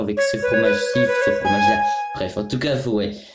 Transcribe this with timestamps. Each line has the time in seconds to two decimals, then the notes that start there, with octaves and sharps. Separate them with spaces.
0.17 C#5
0.43 B4
0.54 C#5
0.64 B4
0.93 C#5
1.08 B4
1.22 C#5
1.45 G#5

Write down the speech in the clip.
avec ce fromage-ci, ce fromage-là. Bref, en tout cas, faut, ouais.